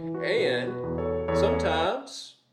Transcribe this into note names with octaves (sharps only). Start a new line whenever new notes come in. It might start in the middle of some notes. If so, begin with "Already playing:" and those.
Already playing: E3
F#4 B4
B2 F#4 B4
F#4 B4
E2
A4 C#5
E2 A4 C#5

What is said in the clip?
And sometimes